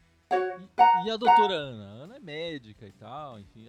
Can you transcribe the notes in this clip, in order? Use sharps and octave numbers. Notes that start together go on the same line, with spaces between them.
F#4 C#5 F#5
B4 F#5 A#5
B4 F#5 A#5